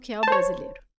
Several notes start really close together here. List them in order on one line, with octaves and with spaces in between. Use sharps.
A5 C5 C#5